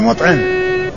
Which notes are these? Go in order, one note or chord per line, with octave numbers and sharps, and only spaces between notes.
F#4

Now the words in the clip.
مطعم